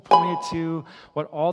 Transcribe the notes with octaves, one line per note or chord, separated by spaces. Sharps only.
G#5 B5